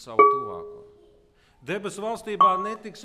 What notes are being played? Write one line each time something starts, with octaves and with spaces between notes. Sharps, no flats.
G#4
C#6